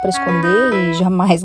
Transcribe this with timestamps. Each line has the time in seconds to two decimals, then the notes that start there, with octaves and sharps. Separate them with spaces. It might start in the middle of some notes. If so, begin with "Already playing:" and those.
Already playing: F#5
0.14 C#4
0.28 B4
0.43 D#4
0.71 E4 B4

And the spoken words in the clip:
para esconder e jamais